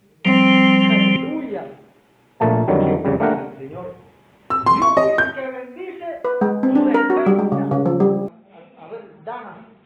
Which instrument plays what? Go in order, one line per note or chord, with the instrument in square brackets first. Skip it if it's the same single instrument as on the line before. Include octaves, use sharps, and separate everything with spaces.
[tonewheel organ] F3 G3 [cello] C4
[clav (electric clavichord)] A#1 A#2 A3 A#3 A5
F2 D3 D#3 F#3 G3
F2 C#3 G3
A3 A#3 D4 G4 A#4 F#5
[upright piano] E6
C6
C#6
D#5
G6
[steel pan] B4
G#3
C4
D4
A#4
F#4
G3
G#3
C#3
C#3
F3
G3